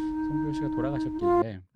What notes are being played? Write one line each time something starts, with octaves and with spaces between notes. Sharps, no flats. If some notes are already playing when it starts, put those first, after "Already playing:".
Already playing: D#4
F4